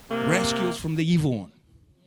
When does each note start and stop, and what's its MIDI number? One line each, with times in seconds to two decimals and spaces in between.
0.11 0.72 48
0.11 0.72 58